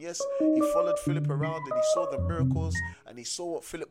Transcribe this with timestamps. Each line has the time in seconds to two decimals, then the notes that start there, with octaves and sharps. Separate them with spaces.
0.20 C#5
0.40 D#4
0.61 D5
1.07 D3
1.43 B5
1.71 D#5
1.97 C#5
2.18 F2
2.39 C3
2.55 F2
2.75 A#5